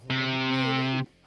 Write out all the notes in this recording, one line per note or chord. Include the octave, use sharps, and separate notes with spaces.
C3